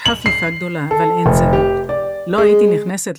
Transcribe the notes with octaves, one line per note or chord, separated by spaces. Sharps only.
F#7
C7
A4
F1
G4
D5
G#3